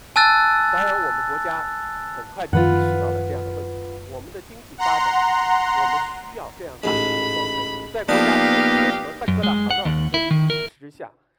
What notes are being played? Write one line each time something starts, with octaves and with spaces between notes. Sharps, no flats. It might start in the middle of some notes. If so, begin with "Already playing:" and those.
G#5 A5 E6 F#6 A6
F#2 D#3 F3 F4 B4 F#5
F#5 A#5 C6
A1 G#2 B5
F3 A#3 B3 D4 D#4 G4 F5
F#2
G#3
F#5
D#2
E4
D#3
A#4